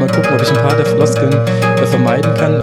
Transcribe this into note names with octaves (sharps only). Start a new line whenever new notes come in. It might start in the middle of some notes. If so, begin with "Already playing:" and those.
Already playing: F#3
A#2 A#4
A#2 G#4
A#2
E4
A#2
A#2 A#4
F#3
A#2
A#2
A#2
F#3
F#3 G#4
F#3
F#3
F#3
A#2
A#2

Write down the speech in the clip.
mal gucken, ob ich ein paar der Floskeln äh, vermeiden kann.